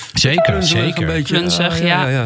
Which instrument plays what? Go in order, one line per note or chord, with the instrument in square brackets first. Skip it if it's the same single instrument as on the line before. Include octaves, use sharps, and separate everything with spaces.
[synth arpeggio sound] E5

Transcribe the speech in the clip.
Zeker, zeker. Een beetje, Klunzig, ah, ja.